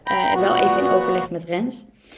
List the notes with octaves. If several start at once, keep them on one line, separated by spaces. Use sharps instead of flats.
G5 A#5 B5
A#2 B3 F#4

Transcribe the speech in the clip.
Uh, wel even in overleg met Rens.